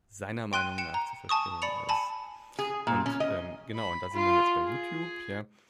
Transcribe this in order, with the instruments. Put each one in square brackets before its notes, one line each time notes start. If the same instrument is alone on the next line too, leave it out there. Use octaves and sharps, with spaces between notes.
[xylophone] G5 C6 F#6 D#7
G5 C#7 E7
A#5
G#5 A5 C#6 D#6
D5 B5 C#7 F7
G#5 A5 B5
[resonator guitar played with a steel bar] G#4
A#2
C#4
D#5
[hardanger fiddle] B5
F4
G#4